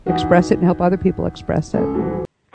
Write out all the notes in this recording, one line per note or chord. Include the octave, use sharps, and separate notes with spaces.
E3 D#4 F#4
C#2 A4
D#1 E3 F#3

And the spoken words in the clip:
express it and help other people express it.